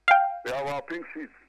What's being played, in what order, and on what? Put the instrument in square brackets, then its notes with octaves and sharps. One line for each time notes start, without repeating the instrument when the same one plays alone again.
[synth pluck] F5 G5